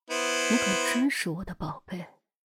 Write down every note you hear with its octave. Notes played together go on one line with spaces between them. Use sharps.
B3 E4 C5